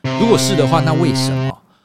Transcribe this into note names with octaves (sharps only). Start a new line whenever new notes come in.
C3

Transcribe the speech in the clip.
如果是的话，那为什么？